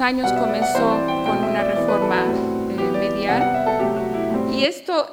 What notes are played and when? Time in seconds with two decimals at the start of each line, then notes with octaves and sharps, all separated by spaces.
0.23 B2 G3 B3 F#5
0.36 E5
0.49 D5
0.62 F#5
0.74 E3 G3 C4 C5
0.92 D5
1.08 G5
1.25 B2 A3 C4 G5
1.43 E5
1.59 D5
1.75 E3 G3 B3 D5
1.88 B4
2.02 A4
2.14 F#4
2.27 A2 G3 C4
2.78 E3 B3 G4
2.94 D5
3.29 C3 G3 B3 F#5
3.41 F#5
3.54 E5
3.66 A4
3.79 C3 F#3 A3 G4
3.96 F#4
4.14 E4
4.30 A2 G3 C4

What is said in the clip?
años comenzó con una reforma eh, medial y esto